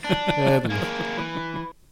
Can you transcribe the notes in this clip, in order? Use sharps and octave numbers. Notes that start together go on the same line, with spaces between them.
D4
A#3 G#4
E3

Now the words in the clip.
Herrlich.